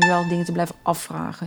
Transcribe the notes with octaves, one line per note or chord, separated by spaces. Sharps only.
A5 A6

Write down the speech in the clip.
je wel dingen te blijven afvragen,